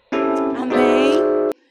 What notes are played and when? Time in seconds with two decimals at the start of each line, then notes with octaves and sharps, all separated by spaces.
0.12 C4 C#4 E4 G4 A4
0.70 D#4 F#4 G#4 C5 D5 E5